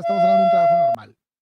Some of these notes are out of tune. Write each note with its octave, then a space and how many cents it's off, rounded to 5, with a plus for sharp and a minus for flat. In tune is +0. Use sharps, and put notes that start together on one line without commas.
F5 -40